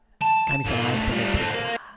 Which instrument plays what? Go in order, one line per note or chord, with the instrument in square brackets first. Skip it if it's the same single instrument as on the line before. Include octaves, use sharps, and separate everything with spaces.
[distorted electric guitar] A5
G#2 F4
E2 A3
G3 F4
C4 A4
A#4 F5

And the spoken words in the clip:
神様愛してくれてるんだ。